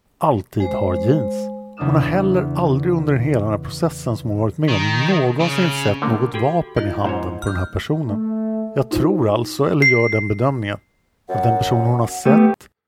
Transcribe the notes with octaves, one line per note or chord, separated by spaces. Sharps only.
G#3 C5
E2 C#3 D4 D#6 F6 E7
D#3
C#3
D3 A3 A#3
F#4 G4 A4 G5
E4 F4 D#5
G#2 C5 C#5
F6 G6
A3
D#4 F4 F#4 C5
C7
F#2 F#5
A3 B3 G4